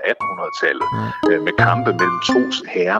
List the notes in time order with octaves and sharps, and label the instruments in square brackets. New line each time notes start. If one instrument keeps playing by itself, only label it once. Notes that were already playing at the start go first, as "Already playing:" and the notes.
[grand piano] C#6
B5
[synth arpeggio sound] D#4 G#4
[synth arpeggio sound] A#2 [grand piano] F5
[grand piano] C6 D6 [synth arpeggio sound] F#6
[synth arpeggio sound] C4 A6